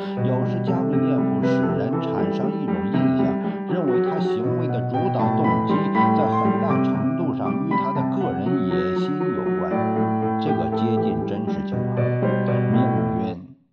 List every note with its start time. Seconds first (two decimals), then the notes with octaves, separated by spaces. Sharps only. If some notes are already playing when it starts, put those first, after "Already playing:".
Already playing: G3
0.17 B2
0.42 G3
0.67 C3 A4
0.92 C3
1.18 G3
1.42 C3 B4
1.63 A4
1.68 C3 G4
1.92 E3 A4
2.18 G3
2.43 G3
2.68 G3
2.93 C3
3.19 G3
3.44 G3
3.68 F#3 G4
3.88 F#4
3.94 F#3
4.06 G4
4.19 F#3
4.25 F#4
4.43 B2
4.69 B2 F#5
4.94 B2 G5
5.19 A2 A5
5.44 E3 B5
5.69 G3 C6
5.95 A2 B5
6.20 A2
6.32 C6
6.45 G3
6.70 C3 D6
6.95 C3
7.20 C3
7.45 G3 D6
7.70 G3 B5
7.95 C3 A5
8.20 C3 F#5
8.46 F#3
8.71 F#3
8.96 F#3
9.20 F#3
9.46 F#3
9.71 A2 D5
9.96 A2
10.22 A2
10.46 A2 G4
10.72 A2 A4
10.96 E3 G4
11.22 G3
11.47 G3
11.72 B2
11.97 B2 D5
12.22 G3 C5
12.47 B2 D5
12.73 A2
12.97 A2